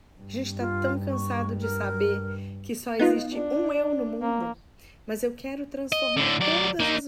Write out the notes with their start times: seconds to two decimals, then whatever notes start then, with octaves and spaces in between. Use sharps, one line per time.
0.21 G2
0.59 F4
1.11 C#6
1.61 A#4
2.99 B3 D#4 F4
3.34 D4
4.22 A#3
5.92 D#5
6.17 A2 D3
6.41 F#3 D5
6.80 A#3 D#4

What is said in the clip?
A gente está tão cansado de saber que só existe um eu no mundo, mas eu quero transformar todas as